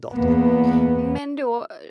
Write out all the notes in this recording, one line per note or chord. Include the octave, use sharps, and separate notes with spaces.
E2 A#3 B3